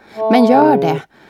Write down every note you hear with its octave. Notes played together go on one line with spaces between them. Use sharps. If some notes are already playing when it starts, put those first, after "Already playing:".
A3
C#3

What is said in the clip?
Men gör det,